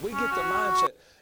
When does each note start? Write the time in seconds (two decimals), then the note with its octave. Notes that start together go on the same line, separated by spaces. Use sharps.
0.12 C#4
0.32 F#4